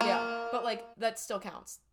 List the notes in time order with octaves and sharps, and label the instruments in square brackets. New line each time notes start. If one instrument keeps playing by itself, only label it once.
[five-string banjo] A#3